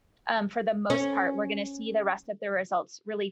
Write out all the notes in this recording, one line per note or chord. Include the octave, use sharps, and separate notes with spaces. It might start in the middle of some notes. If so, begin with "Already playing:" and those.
C#4